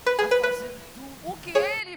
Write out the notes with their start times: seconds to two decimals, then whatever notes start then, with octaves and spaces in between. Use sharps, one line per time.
0.06 B4
0.19 G#4
0.31 B4
0.43 B4
1.55 G#4 C#5